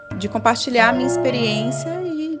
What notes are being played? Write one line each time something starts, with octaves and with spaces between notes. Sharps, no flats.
G#2
B1 F#3 E5
A#2 F4
C#3 A3 A#3 D#5
E5